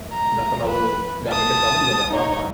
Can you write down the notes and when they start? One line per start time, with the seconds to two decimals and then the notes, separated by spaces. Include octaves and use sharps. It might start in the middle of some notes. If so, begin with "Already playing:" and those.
0.12 A#5
0.66 B4
1.30 A5 D#6
2.11 D#4 C#5